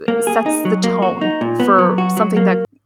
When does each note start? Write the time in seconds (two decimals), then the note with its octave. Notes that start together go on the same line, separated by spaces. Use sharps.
0.08 A#3
0.27 G#4
0.46 D#4
0.65 F#3
0.84 A#3
1.02 F#4
1.21 D#4
1.41 A#2
1.60 B3
1.79 F#3
1.98 F#4
2.17 F#3
2.37 A#3